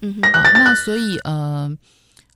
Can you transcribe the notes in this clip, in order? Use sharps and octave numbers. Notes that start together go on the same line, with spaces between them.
A#6
F#6
A6
A6
F#6